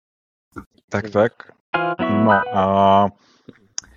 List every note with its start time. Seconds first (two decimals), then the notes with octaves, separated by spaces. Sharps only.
1.74 E3 F4 C5 F5 G#5
1.99 F#3 B3 E4 E5 C#6
2.29 B5 D#6 E6 F#6 G6
2.43 B4 F#5